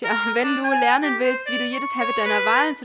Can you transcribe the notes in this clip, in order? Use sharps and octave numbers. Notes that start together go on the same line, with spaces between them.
A#4
D4
G#5
G4
C5
D5
C#6
C#5
B4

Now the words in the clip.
ja, wenn du lernen willst, wie du jedes Habit deiner Wahlen zu